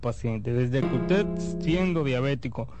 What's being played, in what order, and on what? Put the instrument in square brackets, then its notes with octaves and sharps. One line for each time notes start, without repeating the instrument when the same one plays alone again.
[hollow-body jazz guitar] F3 G#3 E4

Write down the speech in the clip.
paciente. Desde que usted, siendo diabético,